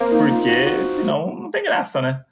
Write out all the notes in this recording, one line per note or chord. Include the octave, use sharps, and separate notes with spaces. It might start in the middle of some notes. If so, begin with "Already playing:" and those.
Already playing: A#3 C4
D#4
F4
F#4
F#4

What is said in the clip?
porque senão não tem graça, né?